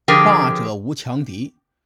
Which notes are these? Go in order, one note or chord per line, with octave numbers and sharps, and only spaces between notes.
D3 F3 G4 G#4 A#4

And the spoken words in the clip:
霸者无强敌。